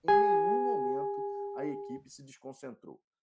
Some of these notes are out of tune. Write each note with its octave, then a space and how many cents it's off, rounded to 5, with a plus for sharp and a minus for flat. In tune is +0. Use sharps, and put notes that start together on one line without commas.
G4 +40 G#5 +0